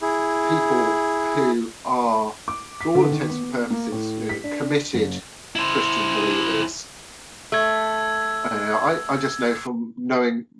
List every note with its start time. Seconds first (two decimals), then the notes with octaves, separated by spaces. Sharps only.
0.02 E4 G#4
2.48 D6
2.81 B6
2.95 D3
3.12 D#3
3.30 B3
3.70 A#3
3.92 A2
4.29 B6
4.44 D4
4.94 F#1
5.56 E4 C5
7.52 A3 E6 G#6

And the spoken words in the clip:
people who are, to all intents and purposes, you know, committed Christian believers. I, know, I, I just know from knowing